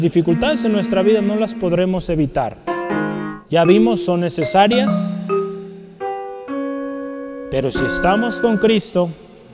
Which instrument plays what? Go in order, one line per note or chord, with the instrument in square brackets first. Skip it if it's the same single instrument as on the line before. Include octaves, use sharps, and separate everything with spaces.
[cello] A3 A#3
[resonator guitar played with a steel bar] G3 F4 C5
[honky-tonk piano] D#3 G#3
[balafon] F4
D#5
G#3
F3
G4
[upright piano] G4 [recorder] B4
[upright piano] C#4
[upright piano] F3 C#4 [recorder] F#6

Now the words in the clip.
dificultades en nuestra vida no las podremos evitar. Ya vimos, son necesarias, pero si estamos con Cristo,